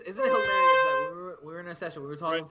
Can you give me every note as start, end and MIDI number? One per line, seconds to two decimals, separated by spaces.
0.19 1.09 72